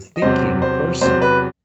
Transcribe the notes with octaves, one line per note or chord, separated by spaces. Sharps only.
D#5
E2 C3 F#3 C5
C5
E2 C3 F#3 C5
B4